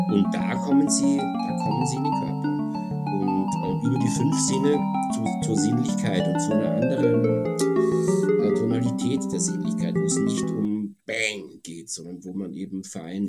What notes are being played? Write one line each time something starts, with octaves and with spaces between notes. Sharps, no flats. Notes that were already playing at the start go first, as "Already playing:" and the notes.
Already playing: F3 F#3 G#5
C4
A3
F#3
F#3
C#4
A3
F#3
C#4 G5
A#3 G#5
F3
A5
D3
A#5
D3 A5
C4
A5
G3 A#5
D3
D4 A#5
A3
F#3 A5
D3
D4 G#5
B3
A5
G3
A#5
E3 A5
A#5
D#3
C#4
G#3 G#5
A5
D#3 A#5
C4 B5
G3
A#5
C4
G5
G3
C4 G5
A3
F#3 F#5
D#3
D4
A#3
G3
E3
E3 D5
D4
A3 C#5
E3
F3 C5
D4
A#4
A3
A4
F3
E3 G#4
C#4 G4
A3 F#4
E3 F#4
F#3 G4
D4
G#4
A#3 G#4
F#3 G4
C4
G3
C4
G3
F3
D4
A3
F3
E3 G4
C4
G4
G#3
F#4
E3